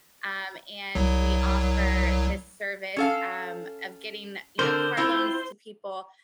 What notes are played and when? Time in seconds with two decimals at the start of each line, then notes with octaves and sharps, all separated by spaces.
0.95 C2 F#3
2.96 C#4 A4 F5
4.59 D3 C4 A#4 C5
4.97 C4 E4 F4